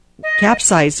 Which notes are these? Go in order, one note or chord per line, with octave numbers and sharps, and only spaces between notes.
D#5